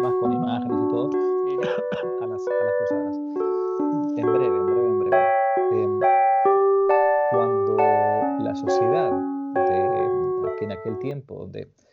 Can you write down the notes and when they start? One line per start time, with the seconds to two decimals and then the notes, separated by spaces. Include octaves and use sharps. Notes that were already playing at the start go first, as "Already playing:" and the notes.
Already playing: F#4
0.25 B3
0.69 D4 F#4
1.14 F#4
1.58 B4 D5
2.03 F#4
2.47 B4 D5
2.91 D4
3.36 F#4 A4
3.80 D4
4.23 F#4 A4
4.68 F#4
5.12 C#5 E5 G5
5.57 F#4
6.02 C#5 E5 G5
6.45 G4
6.89 D5 F#5 A5
7.34 G4
7.79 D5 F#5 A5
8.22 C#4
8.67 F#4 C#5 G5
9.11 C#4
9.56 F#4 C#5 G5
10.00 F#4
10.44 A4 E5
10.88 F#4